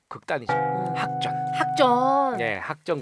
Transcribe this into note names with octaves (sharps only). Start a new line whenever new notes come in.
C3 D#3 B4 F5 F#5 G#5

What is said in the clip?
극단이죠. 음. 학전. 학전. 네, 학전